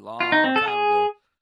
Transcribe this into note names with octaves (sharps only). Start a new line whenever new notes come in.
F4
D#4
C4
A4
G#4